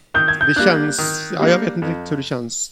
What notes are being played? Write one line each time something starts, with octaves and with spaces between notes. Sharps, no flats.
D#3 G6
G#6
G6
G3 A#3 D4 F#6
D#3
G3 A#3 D4
F2